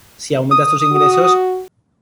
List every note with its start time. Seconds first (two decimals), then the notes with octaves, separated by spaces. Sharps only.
0.51 D#6
0.92 F#4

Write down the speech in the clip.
si aumentas tus ingresos